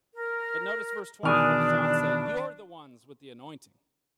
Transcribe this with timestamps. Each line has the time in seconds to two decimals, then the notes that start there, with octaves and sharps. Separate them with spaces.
0.15 A#4
1.23 E2 B2 D#3 D4 G#4 F6